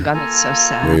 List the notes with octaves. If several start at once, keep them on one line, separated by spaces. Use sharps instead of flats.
A#3 F4 A4 G#5 A#5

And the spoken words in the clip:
God, that's so sad. way